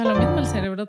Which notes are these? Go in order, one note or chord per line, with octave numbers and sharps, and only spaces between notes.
C5
F1 F2 D3 F3 D5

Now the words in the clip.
a lo mismo, el cerebro